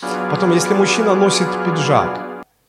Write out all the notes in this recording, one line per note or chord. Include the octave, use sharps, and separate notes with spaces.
F#3 B3 D4 F4 G#4